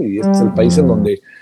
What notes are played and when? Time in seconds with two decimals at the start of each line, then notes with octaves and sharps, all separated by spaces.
0.20 G3
0.53 F2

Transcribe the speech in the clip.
Y este es el país en donde